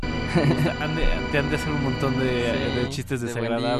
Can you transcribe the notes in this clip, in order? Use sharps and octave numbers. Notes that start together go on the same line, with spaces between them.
A1 D#2 B3 B5 F#6 D7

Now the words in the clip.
Me, me gusta. Han de- te han de hacer un montón de, Sí, de chistes de desagradables.